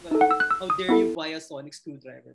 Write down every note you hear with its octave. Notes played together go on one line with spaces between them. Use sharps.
D#4 A4
F#5
E6
F#6
E6
D#6
B3 E4 A4